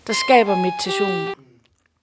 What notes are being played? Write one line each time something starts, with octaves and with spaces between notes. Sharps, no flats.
C6
G#5
G4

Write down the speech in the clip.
der skaber meditationen.